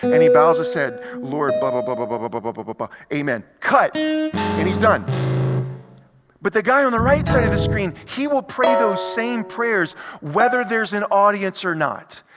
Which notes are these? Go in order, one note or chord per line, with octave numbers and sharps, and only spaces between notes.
B3
D#5
D#4
F#2 G#3 A5
C3 F#3
C2 F2 B2
G#1 D#2 G#2 C#3 E3
F#3 E5
F#5